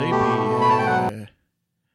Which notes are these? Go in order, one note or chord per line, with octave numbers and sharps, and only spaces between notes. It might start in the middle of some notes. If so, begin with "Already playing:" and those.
Already playing: B2
A3 G4
B2
B5
A5
G5
F#3 F#5